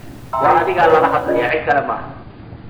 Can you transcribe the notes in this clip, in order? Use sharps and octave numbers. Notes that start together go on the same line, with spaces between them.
E5 G5 G#5 A#5 C6 E6
F4 F#4 C5 F#5 A#5
A#4 B4 C#5 D5 A5
C#4 B5
C#4 D4 F4 G#4 D5 D#5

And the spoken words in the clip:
waa adigaa lala hadlaya cid kale maaha